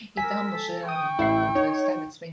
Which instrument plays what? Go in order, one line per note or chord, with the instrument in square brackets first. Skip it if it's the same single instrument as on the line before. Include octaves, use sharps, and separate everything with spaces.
[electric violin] A#4 E6 [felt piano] G#5 [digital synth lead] B6
[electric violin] A4
[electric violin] G5 C#6 [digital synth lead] D#6
[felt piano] A1 E5 C7 [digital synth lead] E4
[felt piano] D#4 [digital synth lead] C#5